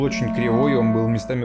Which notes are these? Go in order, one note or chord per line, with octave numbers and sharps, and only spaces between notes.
F#3 G#3 A3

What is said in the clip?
очень кривой, он был местами